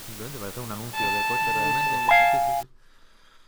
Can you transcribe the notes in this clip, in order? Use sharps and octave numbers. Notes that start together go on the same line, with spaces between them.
A5
F5 G#5